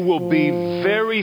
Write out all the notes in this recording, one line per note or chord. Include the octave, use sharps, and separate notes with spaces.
F3